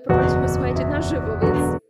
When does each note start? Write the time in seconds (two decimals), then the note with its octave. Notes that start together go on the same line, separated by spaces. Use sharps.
0.09 F#1 E2 B2 F#3 B3 F#4
0.76 E4
1.42 E1 E2 D3 F#3 B3 F#4